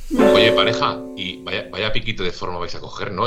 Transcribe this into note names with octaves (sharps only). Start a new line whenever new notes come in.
C4 F#4 A4 C#5 D5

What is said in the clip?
oye, pareja, y vaya, vaya piquito de forma vais a coger, ¿no?